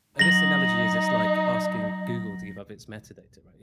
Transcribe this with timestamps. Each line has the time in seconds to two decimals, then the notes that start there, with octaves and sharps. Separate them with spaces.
0.19 F#3 D#4 A#5 A#6 F#7